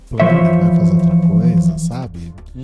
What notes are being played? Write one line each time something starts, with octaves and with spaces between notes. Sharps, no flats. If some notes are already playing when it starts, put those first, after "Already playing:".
E3 F3 C5 C#5 E5